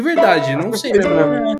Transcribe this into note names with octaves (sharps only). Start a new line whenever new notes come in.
A4 E5 B5
D4 A4 D5